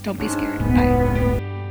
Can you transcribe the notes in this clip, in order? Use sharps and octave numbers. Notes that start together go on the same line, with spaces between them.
G#2 C#4 D4
E1 C#2 A2 G#3 B3